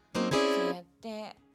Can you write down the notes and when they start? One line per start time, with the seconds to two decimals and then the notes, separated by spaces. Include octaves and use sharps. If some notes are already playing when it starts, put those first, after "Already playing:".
0.15 F#3 A#3 C4 C#4 D#4
0.31 C4 C#4 E4 G#4 C#5 D5